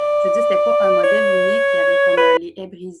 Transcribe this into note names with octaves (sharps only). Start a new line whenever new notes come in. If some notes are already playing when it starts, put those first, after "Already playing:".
Already playing: D5
C#5
B4